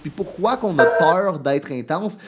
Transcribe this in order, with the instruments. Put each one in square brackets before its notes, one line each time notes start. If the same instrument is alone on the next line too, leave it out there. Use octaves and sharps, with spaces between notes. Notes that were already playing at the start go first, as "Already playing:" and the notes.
[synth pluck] A#4 E5 [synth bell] G6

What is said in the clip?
Puis pourquoi qu'on a peur d'être intense?